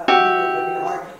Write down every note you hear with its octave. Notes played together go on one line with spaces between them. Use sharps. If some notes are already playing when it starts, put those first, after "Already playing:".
F#4 G4 E5